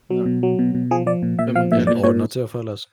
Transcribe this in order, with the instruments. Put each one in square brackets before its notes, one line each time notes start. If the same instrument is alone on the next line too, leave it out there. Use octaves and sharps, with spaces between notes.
[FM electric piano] F#3
B2
F#3
B2
B2
F3 G#4
F3 D5
A#2
A#2 E5
F3 F5
A#2 E5
A#2 D5
A#2 C#5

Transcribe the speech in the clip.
ja. Wenn man Ja, den ehrlich Orden hat sie ja verlassen.